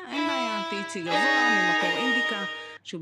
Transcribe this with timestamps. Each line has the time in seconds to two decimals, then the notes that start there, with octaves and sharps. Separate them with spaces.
0.13 E4
1.06 D#4 G#4
1.78 A#4 D#5